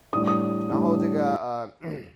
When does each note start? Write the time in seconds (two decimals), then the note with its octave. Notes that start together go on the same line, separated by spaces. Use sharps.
0.13 A2 G3 D4 D#6
0.27 D#6
0.70 A2 G3 D4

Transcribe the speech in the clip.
啊？然后这个呃。